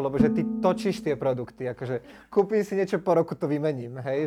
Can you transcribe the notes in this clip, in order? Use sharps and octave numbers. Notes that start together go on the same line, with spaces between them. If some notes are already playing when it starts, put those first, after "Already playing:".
A3 B3